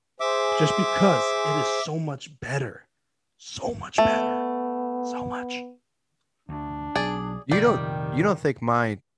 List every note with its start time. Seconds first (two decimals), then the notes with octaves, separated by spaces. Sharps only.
0.20 G#4 C5 E5 D6
3.98 A3 B3
6.49 D2 D4
6.96 B1 G#4 D5
7.51 F1 A#2 D#3 G3 D5